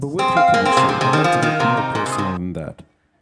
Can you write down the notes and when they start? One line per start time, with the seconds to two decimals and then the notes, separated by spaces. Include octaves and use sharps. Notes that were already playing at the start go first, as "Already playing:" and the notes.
0.18 C4 G#4
0.37 F5
0.54 A#3 G#4
0.65 C4
0.72 G#4
0.77 C3
0.89 C3 G#4
1.01 C3
1.07 G#4
1.13 D#3
1.24 F3 F5
1.42 D#3 F5
1.60 C3 A#4
1.77 D#4
1.95 A#2 G#5
2.06 C3
2.12 D#6
2.18 C3